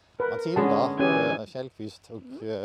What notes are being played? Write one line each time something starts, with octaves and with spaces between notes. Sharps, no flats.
A#4 B4
D3 G#3 B3 C#4 A5
E3 C#4 G4 G#4 G#5